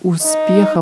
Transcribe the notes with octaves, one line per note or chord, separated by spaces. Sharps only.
D#4